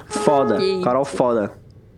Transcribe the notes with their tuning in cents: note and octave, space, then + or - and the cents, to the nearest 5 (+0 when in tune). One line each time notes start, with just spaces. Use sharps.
G#4 +20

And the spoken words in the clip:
Foda. Que Carol foda.